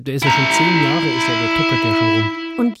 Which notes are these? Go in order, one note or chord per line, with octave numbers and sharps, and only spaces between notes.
E4 A#5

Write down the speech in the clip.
der, ist ja schon zehn Jahre, ist ja, der tuckert der schon rum. Und